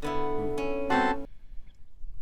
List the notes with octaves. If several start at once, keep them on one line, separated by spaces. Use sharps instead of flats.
D3 B3 E4
C#4
B3 C4 F#4 A4 A5 C6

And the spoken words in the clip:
Hmm.